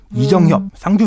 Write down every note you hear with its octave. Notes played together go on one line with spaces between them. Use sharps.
G#3
G3